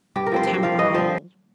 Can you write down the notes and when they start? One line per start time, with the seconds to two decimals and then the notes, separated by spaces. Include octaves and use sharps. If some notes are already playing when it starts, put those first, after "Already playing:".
0.16 G2 G4
0.26 A#4
0.32 F3 C4 C5
0.47 G2 G5
0.63 F3 C4 F5
0.78 G2 D#5
0.94 F3 C4 C5